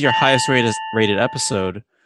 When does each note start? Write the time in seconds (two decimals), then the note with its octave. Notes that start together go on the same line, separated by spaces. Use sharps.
0.05 A5 A6 A#6 F7 F#7